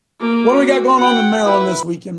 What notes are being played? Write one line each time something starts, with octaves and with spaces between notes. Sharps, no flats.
A#3 D6
F#4
F#5 G5
E4 B4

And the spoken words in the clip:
What do we got going on in Maryland this weekend?